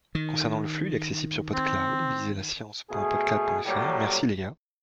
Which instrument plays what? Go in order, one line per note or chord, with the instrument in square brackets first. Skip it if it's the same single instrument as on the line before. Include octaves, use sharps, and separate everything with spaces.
[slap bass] D#3
[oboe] C4
[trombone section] B2 A3 G#4
A2 F#3 G3 A#3 G4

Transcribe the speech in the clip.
Concernant le flux, il est accessible sur PodCloud, lisez la science.podcloud.fr. Merci les gars.